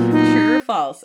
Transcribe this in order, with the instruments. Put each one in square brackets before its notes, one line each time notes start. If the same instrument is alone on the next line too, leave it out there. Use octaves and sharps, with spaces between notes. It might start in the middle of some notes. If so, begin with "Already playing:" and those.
Already playing: [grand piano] A#2 F#3 B3
[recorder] D#4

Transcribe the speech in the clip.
True or false?